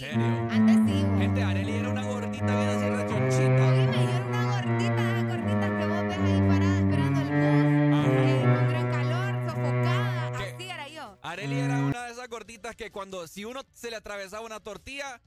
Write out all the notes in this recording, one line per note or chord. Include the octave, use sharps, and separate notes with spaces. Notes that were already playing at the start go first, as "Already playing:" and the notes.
A#2
A2
G2
G#2
G#2
C3
B2
B2
A#2
G#2
G2
C#3
D3
C3
B2
B2
B2
C#3